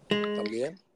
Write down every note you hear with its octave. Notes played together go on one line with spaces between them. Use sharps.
G#3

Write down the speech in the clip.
También.